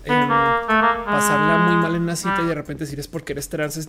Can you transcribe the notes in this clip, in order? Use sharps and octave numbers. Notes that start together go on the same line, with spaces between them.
B3
A#3
A3
A#3
G#3
G3